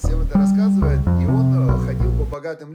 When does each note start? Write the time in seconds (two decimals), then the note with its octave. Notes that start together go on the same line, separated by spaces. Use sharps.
0.04 D#1
0.35 G3
0.82 C#2
1.07 F2
1.28 C3
1.69 B1
2.00 A#1